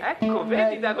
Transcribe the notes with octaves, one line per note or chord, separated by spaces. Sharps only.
A3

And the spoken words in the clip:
ecco vedi da Ecco.